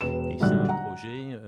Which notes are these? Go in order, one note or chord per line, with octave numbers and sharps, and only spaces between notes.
E1 B4 E7
A#1 G#2 D3 F#3 G3 F#6
F#5 A#5